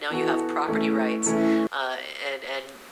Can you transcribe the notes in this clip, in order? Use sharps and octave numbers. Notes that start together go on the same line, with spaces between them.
E3 B3 F#4 A4
E3 A3 C#4
E3 A3 C#4 E4